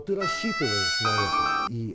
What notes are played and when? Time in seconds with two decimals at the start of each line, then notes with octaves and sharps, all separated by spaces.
0.21 E5 E6
0.63 F#5
1.05 G5 D#6
1.18 C#6
1.33 D6
1.46 E6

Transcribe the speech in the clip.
ты рассчитываешь на это, и